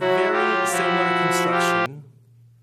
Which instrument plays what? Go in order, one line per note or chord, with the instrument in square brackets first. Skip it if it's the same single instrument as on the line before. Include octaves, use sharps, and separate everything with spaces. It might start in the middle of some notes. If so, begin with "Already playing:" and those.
Already playing: [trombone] F#3 [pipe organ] E4 F#4
[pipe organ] F4 G4
[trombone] F3 [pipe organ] E4 F#4
[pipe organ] F4 G4